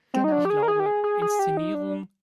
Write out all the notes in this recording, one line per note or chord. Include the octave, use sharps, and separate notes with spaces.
C4
D#4
D4
G4
G#4
A#4
G#4
G4
G#4
G#4
G#4
G4
D#4
D4